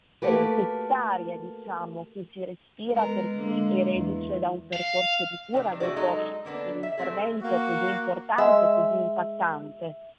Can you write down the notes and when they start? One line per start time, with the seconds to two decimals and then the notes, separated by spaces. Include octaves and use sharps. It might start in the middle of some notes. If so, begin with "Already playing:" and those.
0.22 A3 A#3 F#4 G4 B4
2.90 G#3 B3 A#4
3.35 D3 G#3 A#3
3.92 E2
4.73 F5
5.54 C3 D#3 D4
5.80 A3 F#4 G#4 D5
5.96 F#3 G#3 D#4 A4
6.45 D3 A#3 B3 D4
6.83 E5
6.97 A2 A3 C4 G#4
7.42 A#3 F#4
8.38 G#3 E5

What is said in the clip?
eh, quest'aria diciamo, che si respira per chi è reduce da un percorso di cura dopo un intervento così importante, così impattante